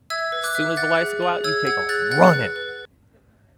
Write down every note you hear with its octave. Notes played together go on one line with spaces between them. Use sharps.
E5 E6 G#6
B4
D6 F#6
E5
F#5 F#6 A6
G#4
G#4
C#5 E6 G#6
F#5 E6 G#6
G#4 F#6 A6
F#5 F#6 A6
B4
B4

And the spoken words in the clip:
As soon as the lights go out, you take off running.